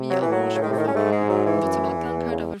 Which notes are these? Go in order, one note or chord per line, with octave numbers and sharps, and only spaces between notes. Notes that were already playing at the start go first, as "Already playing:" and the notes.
Already playing: C3
F#3
E3
A2 F#3
C#3
D#3
C3
D#3
C#4
G#2 A3
G#3
F#3
E3
F#2
E2
C#3